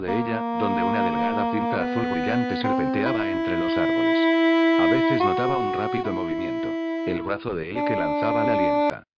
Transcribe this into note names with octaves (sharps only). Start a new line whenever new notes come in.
A#3
B3
C4
E4
F#4
E4
D4